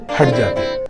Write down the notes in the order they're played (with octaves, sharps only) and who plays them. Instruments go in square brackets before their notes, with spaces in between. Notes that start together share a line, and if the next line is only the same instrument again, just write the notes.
[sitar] A#3 D4
[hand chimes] D5
[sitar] F4 [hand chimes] C5
[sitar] C4 E4
[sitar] C4 E4 [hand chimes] C5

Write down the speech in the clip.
ہٹ جاتے۔